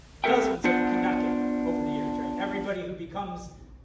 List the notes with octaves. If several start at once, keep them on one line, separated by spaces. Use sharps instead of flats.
C4 G4 A4 A#4 E5 G5
B3 D4 F4 C5 F#5